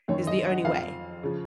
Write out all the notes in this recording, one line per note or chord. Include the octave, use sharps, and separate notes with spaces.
F#2 D#3 C#5
D#5
F#5
F2 F3 F5
C#3 F3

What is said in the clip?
is the only way.